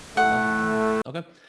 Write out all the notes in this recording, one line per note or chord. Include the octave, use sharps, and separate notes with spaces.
A2 A3 F#5